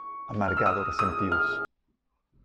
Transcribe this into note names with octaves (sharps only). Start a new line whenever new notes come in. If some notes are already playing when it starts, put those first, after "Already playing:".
Already playing: C#6
F6
E6
D#6
D#6
F6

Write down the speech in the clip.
amargados, resentidos.